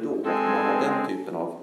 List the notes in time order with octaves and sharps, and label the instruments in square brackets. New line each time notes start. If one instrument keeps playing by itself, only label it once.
[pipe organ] G#3 C4 [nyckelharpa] A4 G#5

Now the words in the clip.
då om man har den typen av